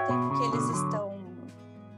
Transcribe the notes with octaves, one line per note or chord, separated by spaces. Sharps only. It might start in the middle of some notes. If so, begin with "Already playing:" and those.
Already playing: F#4 C#5 E5 G5
B2
C#3
B2 D3
E3
D3 F#3